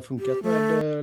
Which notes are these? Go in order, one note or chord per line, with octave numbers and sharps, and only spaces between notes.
G4
A3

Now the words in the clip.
funkat med eh,